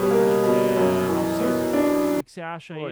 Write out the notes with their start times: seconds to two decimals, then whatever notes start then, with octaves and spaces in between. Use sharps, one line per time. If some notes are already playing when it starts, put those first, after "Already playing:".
Already playing: B2 G3 B4 C#5
0.11 A#3
0.43 B2
0.76 F#2 C#5
1.08 E3
1.41 B3
1.73 D4